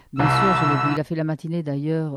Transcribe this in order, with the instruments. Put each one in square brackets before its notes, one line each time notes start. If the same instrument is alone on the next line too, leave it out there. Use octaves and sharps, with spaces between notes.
[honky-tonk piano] C2 [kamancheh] E6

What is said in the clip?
Bien sûr, je l'ai vu. Il a fait la matinée d'ailleurs.